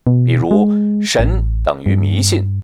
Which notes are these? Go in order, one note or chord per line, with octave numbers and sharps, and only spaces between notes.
B2
G#3
A1
G2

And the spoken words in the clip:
比如，神等于迷信，